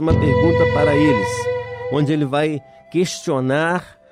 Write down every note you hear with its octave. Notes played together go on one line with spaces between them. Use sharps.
F2 A2 C3 B4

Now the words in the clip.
uma pergunta para eles, onde ele vai questionar,